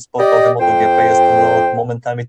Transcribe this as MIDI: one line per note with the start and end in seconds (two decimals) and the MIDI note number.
0.19 0.51 67
0.19 0.51 74
0.19 0.51 75
0.59 1.79 41
0.59 1.79 72
0.59 1.79 79